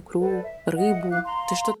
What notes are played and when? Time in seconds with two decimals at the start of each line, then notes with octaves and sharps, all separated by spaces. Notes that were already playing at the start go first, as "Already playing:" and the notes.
0.19 A4 B4 C5 D5
0.43 E5
0.76 D#5 E5 F#5
1.10 E4 F5 D6 F#6
1.25 F5 A#5 C6